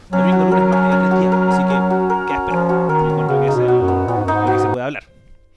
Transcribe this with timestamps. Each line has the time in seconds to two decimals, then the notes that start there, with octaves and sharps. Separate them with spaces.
0.12 F#3 C#4
0.32 F#4
0.52 F#3 A#4
0.72 C#4
0.92 C#4
1.11 F#4
1.32 A#4
1.51 C#4
1.70 C#4
1.90 F#4
2.10 A#4
2.30 C#4
2.50 F3 C#4
2.69 F#4
2.89 D#3 A#4
3.09 C#4
3.28 C#3 B3
3.48 D#4
3.55 B2
3.68 F#4
3.82 F#2
3.88 B3
4.07 A#2 B3
4.16 G#2
4.24 F#2
4.28 D#4
4.33 G#2
4.47 F#4